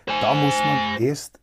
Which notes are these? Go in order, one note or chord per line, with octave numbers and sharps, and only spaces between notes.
C5 G#5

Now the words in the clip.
Da muss man erst